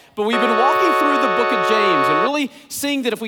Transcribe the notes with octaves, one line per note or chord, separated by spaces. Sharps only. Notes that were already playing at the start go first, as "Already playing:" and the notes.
F#4 A4 C#5 D#5